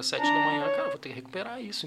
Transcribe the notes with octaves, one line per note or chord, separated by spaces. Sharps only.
D4 A#5
C#5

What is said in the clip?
às sete da manhã, cara, vou ter que recuperar isso.